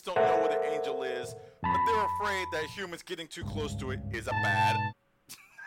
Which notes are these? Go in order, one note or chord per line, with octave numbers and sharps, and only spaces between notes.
A4 A#4 C5 E5 F#5
F2 A5 B5
G#1 C#2 G2
G#2 B2 A5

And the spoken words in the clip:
don't know what an angel is, but they're afraid that humans getting too close to it is a bad,